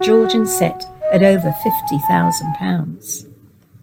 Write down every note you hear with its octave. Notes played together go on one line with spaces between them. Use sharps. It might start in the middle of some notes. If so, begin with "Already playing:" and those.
Already playing: F#4
D#5
E5
G#5
A5
G#5
A5
A5
G#5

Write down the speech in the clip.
Georgian set at over £50,000.